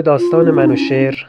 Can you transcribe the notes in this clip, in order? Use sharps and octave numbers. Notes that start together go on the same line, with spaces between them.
F4
C#4
F4
D#4
C#4